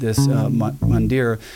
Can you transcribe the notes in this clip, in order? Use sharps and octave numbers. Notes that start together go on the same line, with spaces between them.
C#3
A1